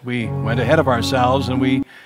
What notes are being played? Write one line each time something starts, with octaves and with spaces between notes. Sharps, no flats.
F#1 F#2 C#3 A#3 C#4
F#2 F#3 C#4
C#4